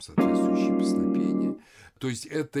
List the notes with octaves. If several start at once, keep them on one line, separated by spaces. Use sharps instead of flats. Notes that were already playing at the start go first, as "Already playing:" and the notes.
F#3 G3 A#3 C#4 D#4 F4